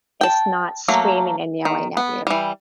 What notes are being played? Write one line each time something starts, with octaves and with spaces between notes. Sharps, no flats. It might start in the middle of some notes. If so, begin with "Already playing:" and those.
G5 A5
F#3 A3 A#3
D#3
B3
E3 G3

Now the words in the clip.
It's not screaming and yelling at you.